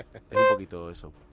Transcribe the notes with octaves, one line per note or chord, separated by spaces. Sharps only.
C5